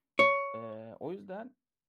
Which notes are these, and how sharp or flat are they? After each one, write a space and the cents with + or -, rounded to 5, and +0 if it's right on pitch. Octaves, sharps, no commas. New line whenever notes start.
C#5 +10